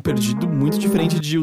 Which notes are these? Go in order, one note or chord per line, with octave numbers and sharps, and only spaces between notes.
G#3
A#3
G#3
G3
D#3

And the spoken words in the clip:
perdido muito diferente de,